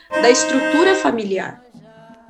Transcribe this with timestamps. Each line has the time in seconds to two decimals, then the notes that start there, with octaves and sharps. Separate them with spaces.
0.12 D#4 C5
0.22 B4
0.32 C5
0.57 D#4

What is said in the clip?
da estrutura familiar.